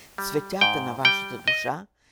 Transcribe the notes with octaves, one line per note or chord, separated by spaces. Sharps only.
G3
G#2 G5
G3 G5
D#5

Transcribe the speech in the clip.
цветята на вашата душа